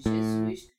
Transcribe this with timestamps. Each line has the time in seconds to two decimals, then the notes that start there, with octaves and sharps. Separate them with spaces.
0.06 A2